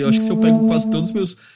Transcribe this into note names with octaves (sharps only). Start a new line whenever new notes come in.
A3